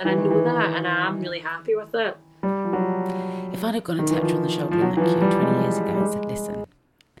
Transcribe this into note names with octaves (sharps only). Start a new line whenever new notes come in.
E3
D#3
E3
G3
F3
F#3
D#3
E3
F3
F3
F#3
E3
F3
G3
G#3
G3
G#3